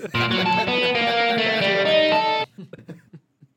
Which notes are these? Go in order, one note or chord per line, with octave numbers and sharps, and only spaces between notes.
A#2
F#3
A4
B3
A#3
A3
G3
D#4
A4